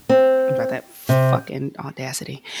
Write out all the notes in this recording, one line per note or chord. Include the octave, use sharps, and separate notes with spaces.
C4
C3